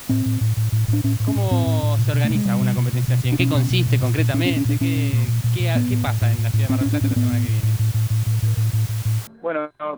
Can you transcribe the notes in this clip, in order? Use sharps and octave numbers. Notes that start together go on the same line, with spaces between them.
A2 C4
A2
A2
A2
A2
A2
D4
A2 C#4
A2
C#4
A2
A2 C4
A2
A2
B2
B2
A3
B2
G#3
B2 G3
B2
B2
B2
B2
B2
D4
B2 C#4
B2
B2
A#2
A#2
A#2
A#2 C#4
C#4
A#2
C#4
A#2 D4
A#2 C#4
A#2
A#2
A#2
A#2
A#2
A2 B3
A2
A2
A2
A2
A2
A2 C4
C#4
A2
D4
A2 C#4
C4
A2 B3
A2
A2
A2
A2
A2
A2
A2
A2
A2
A2
A2
A2